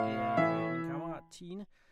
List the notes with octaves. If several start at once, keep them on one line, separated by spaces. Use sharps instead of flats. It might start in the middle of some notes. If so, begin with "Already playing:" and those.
Already playing: A2 F5
E3 E5